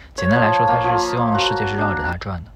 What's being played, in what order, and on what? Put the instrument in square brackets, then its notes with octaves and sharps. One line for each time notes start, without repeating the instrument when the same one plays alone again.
[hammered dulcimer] C#5
F3
A#3
F3
F#4
D4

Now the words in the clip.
简单来说，他是希望世界是绕着他转的。